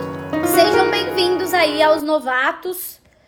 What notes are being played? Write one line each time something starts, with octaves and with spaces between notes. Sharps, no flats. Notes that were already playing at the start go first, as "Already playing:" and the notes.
Already playing: F#1 F#2 D#3 F#3 B4 C#5
D#4
F4
F#4
G#4
A#4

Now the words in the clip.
Sejam bem-vindos aí aos novatos.